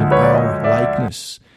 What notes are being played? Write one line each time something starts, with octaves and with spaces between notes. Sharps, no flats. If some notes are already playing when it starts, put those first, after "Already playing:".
Already playing: D2 D3 F3 G#3
B4 C#5
D5
C#5 D#5
D5 E5